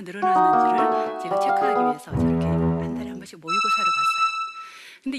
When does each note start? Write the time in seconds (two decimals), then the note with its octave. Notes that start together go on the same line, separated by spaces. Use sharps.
0.22 F#4
0.35 D#4
0.53 A#3
0.78 A3
0.92 G#5
1.06 E5
1.31 G3
1.49 F5
1.61 G#4
1.75 B3
2.13 E2
3.47 E6